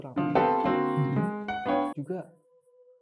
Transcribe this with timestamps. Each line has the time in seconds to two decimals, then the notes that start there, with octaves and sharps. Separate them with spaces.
0.16 D3 F3
0.35 B3 C4 F4 G4 A4
0.63 D3 A#3 C4 F#4
1.16 G#3
1.48 F#5
1.66 B3 D4 F4 C#5 G5